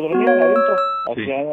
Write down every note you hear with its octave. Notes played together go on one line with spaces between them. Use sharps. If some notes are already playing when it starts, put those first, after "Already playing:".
B3 F#4
C#5
C#5
E6
E6